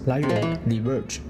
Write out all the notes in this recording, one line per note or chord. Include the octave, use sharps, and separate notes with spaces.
C3
F3
G#3
E3